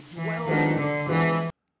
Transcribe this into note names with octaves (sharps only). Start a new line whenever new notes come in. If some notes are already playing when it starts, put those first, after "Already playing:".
E3
D#3 F3 G#3 B3 D4 F#4
D3
E3 F3 G#3 B3 D4 F#4